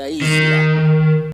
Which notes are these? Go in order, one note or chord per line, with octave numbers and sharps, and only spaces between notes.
D#3